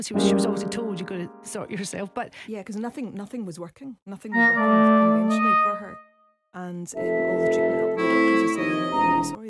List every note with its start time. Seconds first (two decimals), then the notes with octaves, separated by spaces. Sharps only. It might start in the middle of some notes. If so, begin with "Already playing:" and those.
0.14 G3 G#3 A#3 C#4 G4
4.33 A#3 A#5
4.56 A3 D5
5.29 D#5
6.95 F1 A4 E5
7.97 A2 C4 E4 C#6
8.57 D#2 C3 C#5 D#5
8.91 E1 A#5